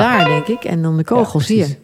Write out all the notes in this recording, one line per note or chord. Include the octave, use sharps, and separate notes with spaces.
C5
F5
B4